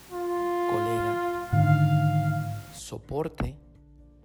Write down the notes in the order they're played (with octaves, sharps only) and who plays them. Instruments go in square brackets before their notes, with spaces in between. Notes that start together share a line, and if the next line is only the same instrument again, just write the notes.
[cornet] F4
[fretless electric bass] G#2 D3 D#3 [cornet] F5